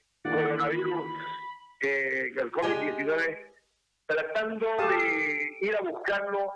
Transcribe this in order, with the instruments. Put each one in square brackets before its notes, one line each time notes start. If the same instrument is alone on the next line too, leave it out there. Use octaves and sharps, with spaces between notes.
[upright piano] D#3 E3 A#3 [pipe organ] D5 F#5
[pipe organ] B5
[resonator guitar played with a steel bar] G#3 G4 G#5
[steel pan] G4 A4 F5 A5 D#6